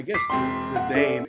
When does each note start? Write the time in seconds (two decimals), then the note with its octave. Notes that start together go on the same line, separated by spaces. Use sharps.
0.14 D6 B6 C7
0.30 E1 C4 C6
0.76 F#5
0.94 C#4 A4 D5 E5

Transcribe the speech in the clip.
guess the, the name,